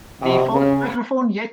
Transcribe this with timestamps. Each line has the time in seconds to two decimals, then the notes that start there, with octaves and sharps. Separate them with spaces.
0.22 C3
0.52 C#3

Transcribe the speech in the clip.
Ā. default mikrofonu, Yeti.